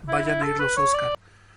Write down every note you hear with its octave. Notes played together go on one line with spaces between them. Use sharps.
E4
E4
A4
B4
C#5
D5